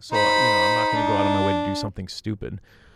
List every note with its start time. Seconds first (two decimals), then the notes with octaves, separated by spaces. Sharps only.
0.12 D#4 C5 B5
0.94 D4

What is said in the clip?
So uh, you know, I'm not going to go out of my way to do something stupid.